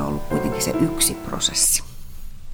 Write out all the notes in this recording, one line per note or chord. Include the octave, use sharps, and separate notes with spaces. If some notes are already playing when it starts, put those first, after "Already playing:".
Already playing: A2 F#3 D5
A2 F#3 C5
A4
E4